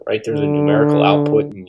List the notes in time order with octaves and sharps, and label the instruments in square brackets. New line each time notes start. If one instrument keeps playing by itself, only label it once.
[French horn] D3